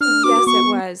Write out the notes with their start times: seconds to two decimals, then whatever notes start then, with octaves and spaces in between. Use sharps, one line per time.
0.01 D4 F6
0.24 F#4 D6
0.46 B3 C#6